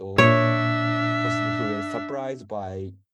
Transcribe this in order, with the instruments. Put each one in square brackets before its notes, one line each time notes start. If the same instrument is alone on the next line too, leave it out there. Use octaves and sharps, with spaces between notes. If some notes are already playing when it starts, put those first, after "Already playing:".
[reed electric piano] A#2 [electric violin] D4 E5 [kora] C#5